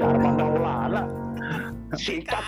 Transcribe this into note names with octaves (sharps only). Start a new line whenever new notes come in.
F#1 A#3